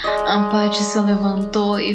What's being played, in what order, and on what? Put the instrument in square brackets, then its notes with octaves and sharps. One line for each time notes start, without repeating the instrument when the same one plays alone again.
[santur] G#3 D5 D#5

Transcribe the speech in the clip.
A Paty se levantou e